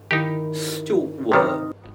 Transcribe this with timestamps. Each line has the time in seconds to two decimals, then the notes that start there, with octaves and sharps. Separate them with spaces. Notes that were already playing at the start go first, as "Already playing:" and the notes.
0.11 D#3 D#4 E4 G4
1.32 C3 D#3 G3 C4 D#4 B4 C5